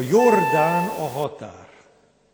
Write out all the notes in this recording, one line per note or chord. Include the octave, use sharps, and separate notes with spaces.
A5